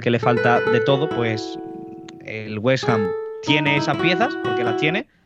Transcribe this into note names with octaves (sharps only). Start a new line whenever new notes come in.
A4
B4
A4
B4
A4
F#4
E4
G#4
A4
D#4
D#4
E4
E4
F#4
F#4
F#4
E4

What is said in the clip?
que le falta de todo, pues el West Ham tiene esas piezas, porque las tiene,